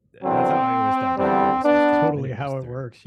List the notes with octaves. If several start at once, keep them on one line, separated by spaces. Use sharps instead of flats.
E2 D3 F#3 C4
E2 D3 G3 C4
B3 D4